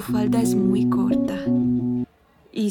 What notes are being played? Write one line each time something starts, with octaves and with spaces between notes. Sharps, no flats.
B2
B2
F#3
B2
B2
B2
C#4
C#4
B2
B2
B2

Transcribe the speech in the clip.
falda es muy corta. ¿Y